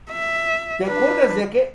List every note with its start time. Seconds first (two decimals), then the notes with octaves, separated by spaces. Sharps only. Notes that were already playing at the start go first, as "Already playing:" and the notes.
0.11 E5
0.87 D4 B4